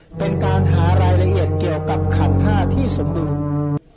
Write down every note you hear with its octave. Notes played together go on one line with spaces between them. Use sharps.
F#1 F#2 C#3 E3
D#3
E3
D#3
F#1 F#2 C#3
D3